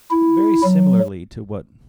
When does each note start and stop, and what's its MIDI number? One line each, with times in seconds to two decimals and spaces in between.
0.11 0.62 64
0.64 1.00 54